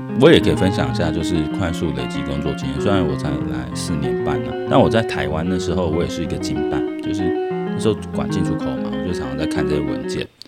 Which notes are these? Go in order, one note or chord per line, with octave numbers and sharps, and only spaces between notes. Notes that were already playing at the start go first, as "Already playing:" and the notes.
Already playing: C3
G#3
D#4
A#2
G#4
A#2
G#3
D#4
D#4
F4
F3
C#4
F3
F4
C#4
F3
F4
C3
F#3
C3
C3
D#3
F2
F2
C3
F3
F#4
A#2
C4
F#4
A#2
F#4
F#4
F#2
F#2
F#3
F#2
F#2
C4
C4
F#2
D#4
F#4
D#4
D#4
D#4
F#4
F#4
F3
G#3
F2
F2
G#3
D#3
C4
C4
G#3
C4
F#3
C4
D#4
F#3
D#4
C4
F#3